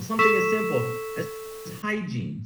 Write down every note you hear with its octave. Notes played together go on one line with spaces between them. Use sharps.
A4 C#6 E6 B6 E7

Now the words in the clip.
Something as simple as hygiene.